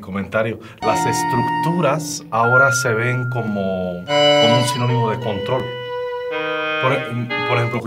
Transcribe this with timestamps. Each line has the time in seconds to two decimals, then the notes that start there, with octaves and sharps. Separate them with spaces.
0.82 E3 D4 F4 F#5 A#5
2.43 F6
4.09 D3 B5 F#6
4.89 A#4
5.22 B4
6.31 D#3
7.30 D4 G#4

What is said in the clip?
comentario, las estructuras ahora se ven como, como un sinónimo de control. Por, por, ejemplo,